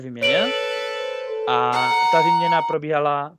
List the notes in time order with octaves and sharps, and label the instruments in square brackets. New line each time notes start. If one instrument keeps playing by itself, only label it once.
[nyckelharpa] A4 B4 [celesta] C#5 D7 F#7
[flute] C5
A4
[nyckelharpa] F#5 [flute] A#5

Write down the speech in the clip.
vyměněn A ta výměna probíhala